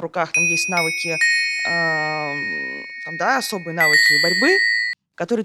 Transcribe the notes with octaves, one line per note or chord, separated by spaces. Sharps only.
D#7
C#7
A#6
B6
A#6
B6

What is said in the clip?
руках там есть навыки, там, да, особые навыки борьбы, которые